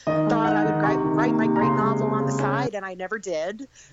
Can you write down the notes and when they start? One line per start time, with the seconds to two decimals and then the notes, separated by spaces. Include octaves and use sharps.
0.07 D#3 D#5
0.26 G#3
0.45 D#4 F#5
0.65 D#3
0.83 C3 C#6
1.03 D#3
1.23 A#3
1.42 C3
1.56 A#5
1.61 C#3 C6
1.81 G#3
2.01 C4
2.20 C#3
2.40 C#4